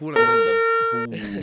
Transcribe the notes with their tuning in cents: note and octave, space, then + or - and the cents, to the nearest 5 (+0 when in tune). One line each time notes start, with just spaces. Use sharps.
A#4 -40